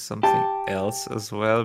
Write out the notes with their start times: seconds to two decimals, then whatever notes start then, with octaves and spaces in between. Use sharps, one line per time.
0.23 G4 A5